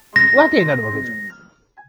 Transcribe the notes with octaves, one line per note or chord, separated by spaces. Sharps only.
A#6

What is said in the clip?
わけになるわけじゃん。